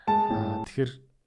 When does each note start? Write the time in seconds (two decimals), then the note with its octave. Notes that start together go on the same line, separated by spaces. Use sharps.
0.07 G#3 A5
0.30 A2